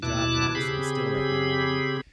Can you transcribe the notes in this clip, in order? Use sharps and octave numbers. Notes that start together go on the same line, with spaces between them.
D#2 B2 E4 A5 D6 F#6
C#3 C4 G4 G#4 B5